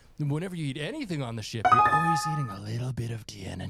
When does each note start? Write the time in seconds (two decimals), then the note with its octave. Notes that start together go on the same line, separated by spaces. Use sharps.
1.65 F#5
1.72 D#6
1.79 G#5
1.86 A6
1.92 G#5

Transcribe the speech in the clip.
whenever you eat anything on the ship, you're always eating a little bit of Deanna